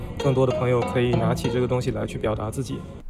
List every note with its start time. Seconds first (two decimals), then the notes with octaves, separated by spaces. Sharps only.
0.20 A#4
0.51 D#4
0.82 B3
1.13 E3
1.45 A#4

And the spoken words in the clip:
更多的朋友可以拿起这个东西来去表达自己。